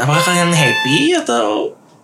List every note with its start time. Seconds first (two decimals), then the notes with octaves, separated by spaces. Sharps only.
0.10 C5
0.57 A5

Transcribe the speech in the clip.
Apakah kalian happy atau